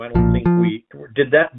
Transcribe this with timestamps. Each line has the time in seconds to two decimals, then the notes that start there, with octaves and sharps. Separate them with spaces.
0.15 B1 A#2 F3
0.46 F3